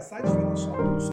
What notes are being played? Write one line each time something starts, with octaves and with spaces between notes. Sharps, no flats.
C5
F2 D#3 G3 D5
C5
G2 D#3 G3 A#4